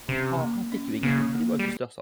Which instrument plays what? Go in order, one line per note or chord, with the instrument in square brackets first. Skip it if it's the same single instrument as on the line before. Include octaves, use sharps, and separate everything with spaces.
[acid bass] C3 [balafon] C#4
[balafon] A#3
C#4
[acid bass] C#3 [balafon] A#3
[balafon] A#3
[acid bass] G3